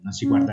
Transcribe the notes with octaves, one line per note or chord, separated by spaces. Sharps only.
C#4